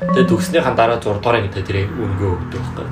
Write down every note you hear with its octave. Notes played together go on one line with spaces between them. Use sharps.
F3
F#3
F3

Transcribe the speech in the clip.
Тэгээд төгснөхийн дараа 6 дугаар ангитай тэр өнгөө өгдөг байхгүй.